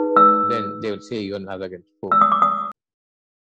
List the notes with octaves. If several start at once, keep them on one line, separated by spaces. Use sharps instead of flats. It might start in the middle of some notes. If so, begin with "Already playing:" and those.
Already playing: D#4 G#4 B4
E6
E6
D#6
D6
D#6